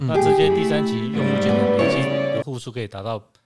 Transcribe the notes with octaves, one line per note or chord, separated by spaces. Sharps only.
G4 G#4
A3 E4
G#2 G3 A3
B3
C#3 E4 C#5 D5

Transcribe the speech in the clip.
那这些第三期用户接管累积的户数可以达到